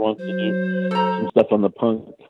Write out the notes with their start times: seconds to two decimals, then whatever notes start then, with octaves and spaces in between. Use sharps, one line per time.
0.19 F#3 C5
0.91 A4 A#5